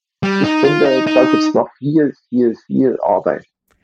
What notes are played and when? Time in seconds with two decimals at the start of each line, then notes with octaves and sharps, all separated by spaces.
0.23 G3
0.44 D#4
0.65 F4
0.85 D#4
1.07 D#4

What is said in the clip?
ich finde, da gibt's noch viel, viel, viel Arbeit.